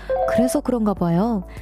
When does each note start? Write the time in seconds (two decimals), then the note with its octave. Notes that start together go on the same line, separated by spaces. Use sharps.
0.10 C5
0.16 F#5
0.23 E5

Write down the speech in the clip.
그래서 그런가 봐요.